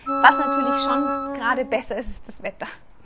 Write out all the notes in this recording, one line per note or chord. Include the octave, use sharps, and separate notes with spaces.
C#4 E6